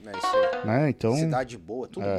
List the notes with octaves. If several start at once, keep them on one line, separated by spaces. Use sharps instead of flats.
A#4
F#4
C5
A#3
B3